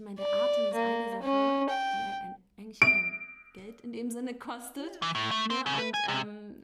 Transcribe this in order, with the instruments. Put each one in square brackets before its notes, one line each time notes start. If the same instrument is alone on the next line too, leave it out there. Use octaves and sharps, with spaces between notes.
[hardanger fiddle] D5
A#3
C#4
G5
[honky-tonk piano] D7
[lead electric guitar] E3
A2
A3
C4
C#3
B4
G#5
C3